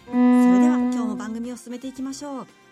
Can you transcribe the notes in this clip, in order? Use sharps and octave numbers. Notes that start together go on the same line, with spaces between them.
B3